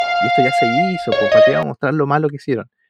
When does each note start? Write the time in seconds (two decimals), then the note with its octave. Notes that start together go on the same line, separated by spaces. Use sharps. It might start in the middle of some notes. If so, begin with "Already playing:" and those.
Already playing: F5
1.12 C#5
1.32 D#5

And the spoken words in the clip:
y esto ya se hizo, pues, ¿para qué vamos a mostrar lo malo que hicieron?